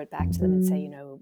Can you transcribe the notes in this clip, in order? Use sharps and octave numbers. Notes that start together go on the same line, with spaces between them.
F2
F2
F#3